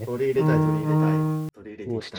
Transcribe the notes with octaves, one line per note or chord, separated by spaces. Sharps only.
D#3
D#3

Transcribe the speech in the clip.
ね。取り入れたい、うん取り入れたい。取り入れてもいうきたい。